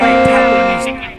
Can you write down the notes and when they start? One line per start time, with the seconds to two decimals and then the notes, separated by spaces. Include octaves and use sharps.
0.01 A#3 C4